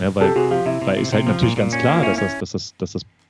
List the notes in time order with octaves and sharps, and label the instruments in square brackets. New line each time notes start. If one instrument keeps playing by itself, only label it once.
[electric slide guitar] C3 [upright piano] G4 A4
[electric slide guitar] C3 [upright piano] F#4 G#4
[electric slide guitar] F3 [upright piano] F4 G4
[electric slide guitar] C3 [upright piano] E4
[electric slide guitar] C3
C3
C3
F3
A#2
A#2
C#4
A#3
[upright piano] F4
[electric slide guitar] C#4 [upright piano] E4
[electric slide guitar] C#4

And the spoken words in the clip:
Ja, weil, weil ist halt natürlich ganz klar, dass das, dass das, dass das